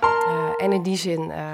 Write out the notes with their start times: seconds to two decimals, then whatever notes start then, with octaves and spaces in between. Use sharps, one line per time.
0.02 A#4 A5 C6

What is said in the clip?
en in die zin,